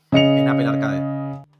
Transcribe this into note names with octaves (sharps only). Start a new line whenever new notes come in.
C#3 D#5 C#7 F7